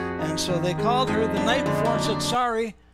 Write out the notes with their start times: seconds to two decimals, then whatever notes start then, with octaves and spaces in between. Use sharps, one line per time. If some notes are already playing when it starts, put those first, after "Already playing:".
Already playing: F2 F#4 G#4
0.19 D#4
0.49 D#3
0.78 G#3
1.07 F2 D#4
1.36 B3 D4
1.66 D3 G#3
1.85 A#3
1.95 F#3
2.05 D4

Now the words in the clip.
And so they called her the night before and said, Sorry,